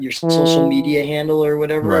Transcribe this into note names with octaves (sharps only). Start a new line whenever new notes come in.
E3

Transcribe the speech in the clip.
Your social media handle or whatever.